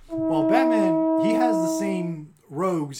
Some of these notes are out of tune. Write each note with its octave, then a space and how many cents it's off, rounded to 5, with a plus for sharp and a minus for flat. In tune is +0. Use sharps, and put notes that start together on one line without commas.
E4 -45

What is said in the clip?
while Batman he has the same rogues.